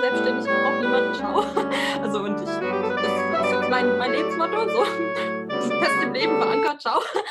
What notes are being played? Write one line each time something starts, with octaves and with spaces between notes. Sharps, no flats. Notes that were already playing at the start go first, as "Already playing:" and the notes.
Already playing: B4
A2 G3 B3
A2 G3 B3 C#5
A2 G3 B3 B4
D2 D3 G3 C#4
D2 D3 G3 C#4
D2 D3 G3
D2 D3 G3 D4
E4
G2 F#3 B3 F#4
G4
A4
B4
G2 F#3 B3 D5
C#5
G2 F#3 B3 E5
D5
B4
D5
G2 F#3 B3 B4
A2 F#3 A3 C#5
D5
C#5
A2 F#3 A3 C#5
D5
D5
A2 F#3 A3 C#5
A2 F#3 A3
D2 C#3 G3 B3 D5
D5
D2 C#3 G3 B3 C#5
D2 C#3 G3 B3 A4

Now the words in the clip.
selbstständig, ich brauche niemanden, schau. Also und ich, das ist jetzt mein, mein Lebensmotto, so mhm. fest im Leben verankert, schau.